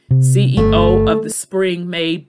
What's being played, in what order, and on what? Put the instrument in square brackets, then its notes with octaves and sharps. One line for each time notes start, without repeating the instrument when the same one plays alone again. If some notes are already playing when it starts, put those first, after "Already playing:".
[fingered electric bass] C3
[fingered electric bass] G1 [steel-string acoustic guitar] A3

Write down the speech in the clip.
CEO of the Springmaid